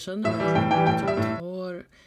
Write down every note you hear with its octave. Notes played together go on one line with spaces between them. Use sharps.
A2 E5
E3 G3
A2 G5
E3 G5
G3
A2 G5
G3
E5
A2